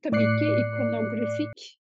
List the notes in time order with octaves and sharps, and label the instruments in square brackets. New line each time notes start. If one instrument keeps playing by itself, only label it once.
[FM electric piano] A2 D5 D6 F#6 C7 C#7